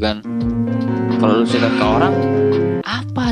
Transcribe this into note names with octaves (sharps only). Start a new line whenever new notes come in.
A#2
A#2
C4
F#3
A#2
A#2
C4
F#3
C#3
C4
G#3
F3